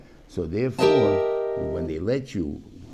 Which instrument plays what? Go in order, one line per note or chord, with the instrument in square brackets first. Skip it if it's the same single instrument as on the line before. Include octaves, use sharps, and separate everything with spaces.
[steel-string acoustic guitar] G4 A#4 C5 D#5 E5 A5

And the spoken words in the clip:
So therefore, when they let you